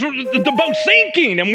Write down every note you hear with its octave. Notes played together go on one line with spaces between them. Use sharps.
C5
C5
G#5
A5
D#5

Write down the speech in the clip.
the boat's sinking and